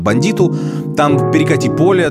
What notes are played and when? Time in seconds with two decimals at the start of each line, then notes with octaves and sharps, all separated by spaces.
0.08 D#3 G#3 D4 F4 A#4
0.39 D3 D#3 B3 C4
1.09 A#2 D#3 F#4 G#4 C#5
1.61 C#4 D#4 C#5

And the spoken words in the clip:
бандиту. Там перекати поле,